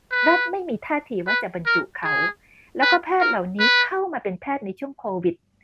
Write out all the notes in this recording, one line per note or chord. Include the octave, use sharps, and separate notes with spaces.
B4
B4
A#4
G#4
B4
A#4
B4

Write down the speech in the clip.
รัฐไม่มีท่าทีว่าจะบรรจุเขาแล้วก็แพทย์เหล่านี้เข้ามาเป็นแพทย์ในช่วงโควิด